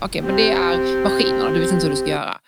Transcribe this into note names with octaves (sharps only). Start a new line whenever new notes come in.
C4 G4